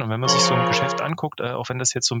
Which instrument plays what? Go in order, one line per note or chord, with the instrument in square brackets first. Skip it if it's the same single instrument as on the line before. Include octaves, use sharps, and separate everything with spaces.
[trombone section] C#3 [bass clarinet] F3 [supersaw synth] F4 A#4 C#5 [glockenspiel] C#6 F#7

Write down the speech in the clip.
Und wenn man sich so ein Geschäft anguckt, äh, auch wenn das jetzt so ein